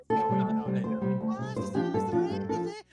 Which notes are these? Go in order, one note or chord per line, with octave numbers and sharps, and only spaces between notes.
D2 A4
C3 G3
D2
C3 G3
D2 C5
C3 G3
D2
C3 G3
G2 C5
F3 D4 G4
G2 A4
F3 D4 F4
G2 G4
F3 D4 A4